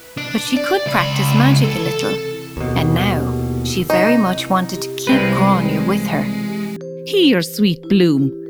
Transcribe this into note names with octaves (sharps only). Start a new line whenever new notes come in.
D4
D5
C#2 B5
A4
D#2 B2
D#4
C2 G#3 C4 B4